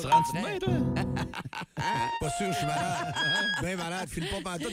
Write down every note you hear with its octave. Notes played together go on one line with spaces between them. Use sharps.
A#5
F#1 C2 B3
A#5
F5
G#6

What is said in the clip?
Tu rentres bien, toi? Pas sûr, je suis malade. Bien malade, file pas pantoute.